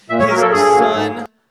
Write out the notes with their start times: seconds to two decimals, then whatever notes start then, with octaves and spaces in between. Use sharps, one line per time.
0.09 A#2 E5
0.20 C#5
0.30 F#3 A#4
0.35 A#3
0.41 A4
0.51 G2 G#4
0.72 D3 F#3 A#3
0.93 G#2